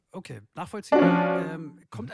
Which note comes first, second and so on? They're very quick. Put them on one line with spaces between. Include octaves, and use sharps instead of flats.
D4 F#4 C#4 F3